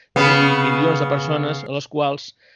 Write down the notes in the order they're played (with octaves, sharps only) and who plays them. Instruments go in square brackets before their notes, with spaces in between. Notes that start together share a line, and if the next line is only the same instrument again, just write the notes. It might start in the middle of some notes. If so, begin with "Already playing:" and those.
[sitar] C#3 B3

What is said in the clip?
tenir milions de persones a les quals,